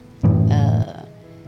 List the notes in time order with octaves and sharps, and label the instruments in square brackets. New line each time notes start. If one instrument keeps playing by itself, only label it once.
[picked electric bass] F#2 A2 E3